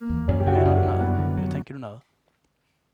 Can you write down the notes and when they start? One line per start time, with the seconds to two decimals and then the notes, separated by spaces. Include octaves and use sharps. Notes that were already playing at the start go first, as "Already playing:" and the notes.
Already playing: A#3
0.10 E2
0.28 F#2 C#4
0.40 G4
0.46 C#3 F#4
0.56 E4
0.65 F#2 D4
0.83 F#2
1.00 G2 B3
1.19 D3
1.38 F#3